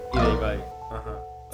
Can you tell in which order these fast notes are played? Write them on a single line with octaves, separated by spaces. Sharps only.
C6 F5 D#5 D5 A#4